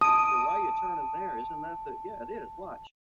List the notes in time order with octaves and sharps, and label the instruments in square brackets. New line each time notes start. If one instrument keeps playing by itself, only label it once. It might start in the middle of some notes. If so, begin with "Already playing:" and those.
[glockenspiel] A5 D7 [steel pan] D#6